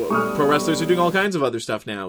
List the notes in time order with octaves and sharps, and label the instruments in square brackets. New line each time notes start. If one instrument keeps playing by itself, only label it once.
[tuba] B1 [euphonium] G3 [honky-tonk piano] A3 [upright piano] C#6 D#6 F6